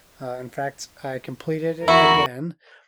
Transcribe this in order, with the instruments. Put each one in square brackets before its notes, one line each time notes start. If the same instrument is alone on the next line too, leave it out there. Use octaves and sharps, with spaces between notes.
[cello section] E2 A#4 [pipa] E4 [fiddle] F#4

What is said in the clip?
uh, in fact i completed it again